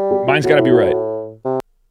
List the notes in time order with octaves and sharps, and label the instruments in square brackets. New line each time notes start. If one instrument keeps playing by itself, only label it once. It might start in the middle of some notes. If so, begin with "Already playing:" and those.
Already playing: [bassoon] G3
[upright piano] G4
F#4
[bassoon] A2 [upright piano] F#4
[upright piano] E4
F#4
[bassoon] C3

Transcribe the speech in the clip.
Mine's got to be right.